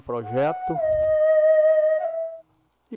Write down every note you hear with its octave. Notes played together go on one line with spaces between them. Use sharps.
F#5
D#5
F#5
E5